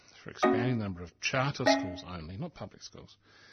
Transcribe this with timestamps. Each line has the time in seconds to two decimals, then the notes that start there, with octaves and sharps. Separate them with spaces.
0.43 A#3 C#4 F#4 D#5 F#5 D#6
1.66 C#4 D#5 E5 G#5 C7